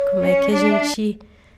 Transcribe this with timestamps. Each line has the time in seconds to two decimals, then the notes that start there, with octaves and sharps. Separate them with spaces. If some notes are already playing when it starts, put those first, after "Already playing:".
Already playing: C#5
0.22 C#4
0.52 D4 C#5
0.61 D5
0.70 E5